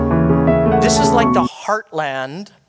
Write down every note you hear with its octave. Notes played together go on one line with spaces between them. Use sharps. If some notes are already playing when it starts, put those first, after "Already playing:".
Already playing: D#2 C#3 C#5
E3
C#3
C#3 E5
A3
F#5
A3
A5
C#3
B2 C#6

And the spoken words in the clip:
This is like the heartland